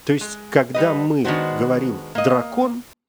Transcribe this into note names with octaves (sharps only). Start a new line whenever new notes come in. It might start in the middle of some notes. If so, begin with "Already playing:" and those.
G#3
G3 B4 D#5
D#3 G#3 B3 D4 F#4 C5
A#3 D#5